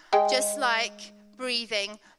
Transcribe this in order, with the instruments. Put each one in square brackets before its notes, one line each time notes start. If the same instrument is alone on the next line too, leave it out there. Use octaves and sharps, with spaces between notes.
[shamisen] G#3 G5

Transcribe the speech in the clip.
just like breathing.